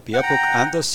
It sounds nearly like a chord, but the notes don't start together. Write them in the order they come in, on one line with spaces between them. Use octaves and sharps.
F#5 G5 A#5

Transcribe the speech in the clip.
Baerbock anders.